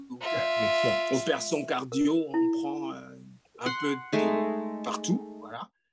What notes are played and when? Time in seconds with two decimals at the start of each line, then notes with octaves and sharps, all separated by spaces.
0.21 F4 E5
1.92 A#4
2.34 E4
3.66 F#5 C6
4.12 G#3 A3 D#4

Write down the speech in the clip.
Donc, euh, on perd son cardio, on prend un peu de partout, voilà.